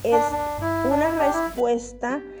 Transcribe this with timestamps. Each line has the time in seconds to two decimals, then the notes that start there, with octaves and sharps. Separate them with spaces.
0.12 D4
0.31 D4
0.61 E4
0.90 D4
1.04 E4
1.18 D4 G4
1.33 E4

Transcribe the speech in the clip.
es una respuesta